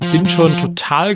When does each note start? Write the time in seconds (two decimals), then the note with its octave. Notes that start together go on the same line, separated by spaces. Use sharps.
0.02 F3
0.25 F3
0.47 F3